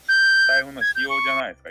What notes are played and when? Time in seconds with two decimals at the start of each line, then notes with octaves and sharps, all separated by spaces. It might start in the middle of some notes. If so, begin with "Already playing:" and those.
0.09 G6
0.81 G#6
0.95 G6
1.09 C#6